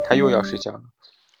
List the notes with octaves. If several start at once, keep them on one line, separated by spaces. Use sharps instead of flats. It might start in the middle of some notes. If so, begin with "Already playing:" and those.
Already playing: D5
G3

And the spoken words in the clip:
他又要睡觉了。